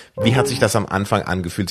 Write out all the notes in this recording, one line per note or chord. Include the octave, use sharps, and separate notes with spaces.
C5
D#2 C#3 G3 A#4
G#4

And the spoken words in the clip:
wie hat sich das am Anfang angefühlt?